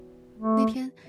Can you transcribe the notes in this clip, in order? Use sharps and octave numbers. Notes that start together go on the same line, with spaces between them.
A3